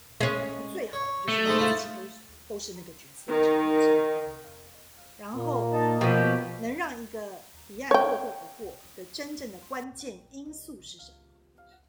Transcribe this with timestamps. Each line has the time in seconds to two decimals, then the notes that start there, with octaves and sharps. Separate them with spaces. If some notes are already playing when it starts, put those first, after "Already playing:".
0.20 G#3 C#4
0.93 C#5
1.28 A3
1.45 D#4 G#4 C5
1.58 E4 F4
3.29 D#3
5.35 A#2 A#3
5.72 D#4 A5
6.01 B2 F3 B3 G4
7.91 C#5 G5